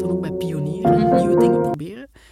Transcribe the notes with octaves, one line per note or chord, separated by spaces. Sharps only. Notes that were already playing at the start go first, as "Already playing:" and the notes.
Already playing: F2 F#3
D#2 C#3 F3 A3 F4 F5
C4 C5
A#3 A#4